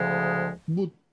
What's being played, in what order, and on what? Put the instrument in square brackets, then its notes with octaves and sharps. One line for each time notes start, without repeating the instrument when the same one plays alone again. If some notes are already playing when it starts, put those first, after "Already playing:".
Already playing: [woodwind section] D2 C#3 F3 G#3